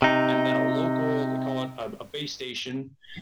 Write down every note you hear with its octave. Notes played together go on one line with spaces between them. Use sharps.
C3 D#4